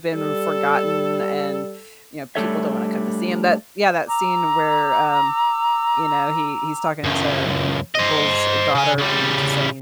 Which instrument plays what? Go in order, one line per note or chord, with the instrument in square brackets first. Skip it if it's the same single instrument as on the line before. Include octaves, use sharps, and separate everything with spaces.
[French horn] G3 [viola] A4
[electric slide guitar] G3 A3 D4 A4 C#5 E5
[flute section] A#5 D6 E6
[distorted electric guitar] C#2 F#2
C5 D#5
C#3 G#5
C#3 G3